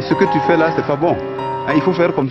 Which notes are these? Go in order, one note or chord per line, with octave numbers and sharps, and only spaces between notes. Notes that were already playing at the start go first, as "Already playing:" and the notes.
Already playing: G2 D#3 G3 C4
G2 A#5
G#5
D#3 G3 C4 G#5
G#5
C3
G3 C#4
C3 A#5
G3 C#4 C6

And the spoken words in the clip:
ce que tu fais là, c'est pas bon. Hein, il faut faire comme